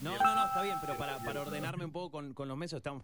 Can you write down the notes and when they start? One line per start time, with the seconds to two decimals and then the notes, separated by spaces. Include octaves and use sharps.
0.20 G5 E6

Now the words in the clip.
No, no, no, está bien, pero para, para ordenarme un poco con, los meses, estamos